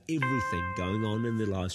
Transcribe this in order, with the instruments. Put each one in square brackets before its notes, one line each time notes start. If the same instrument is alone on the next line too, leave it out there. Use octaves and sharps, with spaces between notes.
[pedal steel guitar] C5